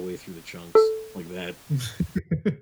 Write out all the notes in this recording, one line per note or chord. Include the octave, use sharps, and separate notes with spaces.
A4